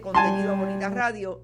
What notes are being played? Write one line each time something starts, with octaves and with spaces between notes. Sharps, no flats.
G3 G#5 A5 C6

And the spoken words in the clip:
contenido a Bonita Radio